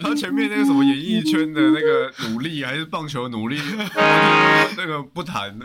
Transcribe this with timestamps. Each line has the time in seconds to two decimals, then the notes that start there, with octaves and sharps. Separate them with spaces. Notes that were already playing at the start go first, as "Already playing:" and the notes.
0.05 D4
0.29 C#4
0.55 C#4
1.06 A3
1.23 D#4
1.57 D#4
1.81 A#4
3.97 D#3 G#3 C#4 D#4